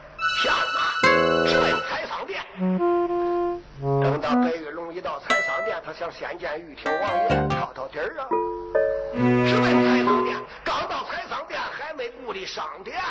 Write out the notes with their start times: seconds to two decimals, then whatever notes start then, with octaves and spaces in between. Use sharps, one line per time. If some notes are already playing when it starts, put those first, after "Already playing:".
0.18 E6 F#6
1.03 E2 C5 C#5
2.57 F#3
2.79 F4
3.08 F4
3.76 C#3
4.28 B3
5.30 E5
6.86 D#3 C#4 G4
7.07 F4 C#5 C6 C#6
7.30 D2 G3 A#4 C5 F#5
7.50 C3 F3 G4
8.31 F4 A4
8.75 A4 C#5 D#5
9.14 B2 B3
10.07 F#4 G#4